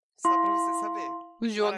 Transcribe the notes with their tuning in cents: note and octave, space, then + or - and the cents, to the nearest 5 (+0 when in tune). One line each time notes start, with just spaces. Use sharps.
E4 +10 F5 +0 C6 +5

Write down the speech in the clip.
Só pra você saber. o João